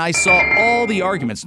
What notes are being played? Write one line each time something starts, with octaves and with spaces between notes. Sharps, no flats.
D7
D7
C7
C7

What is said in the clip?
I saw all the arguments.